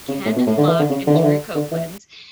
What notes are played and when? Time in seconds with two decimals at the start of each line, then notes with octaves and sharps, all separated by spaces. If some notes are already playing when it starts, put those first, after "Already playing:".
0.08 C#3
0.25 A2
0.36 B2
0.46 A2
0.58 D3
0.67 E3
0.79 D3
0.90 C#3
1.07 D3
1.15 E3
1.23 D3
1.55 D3
1.72 E3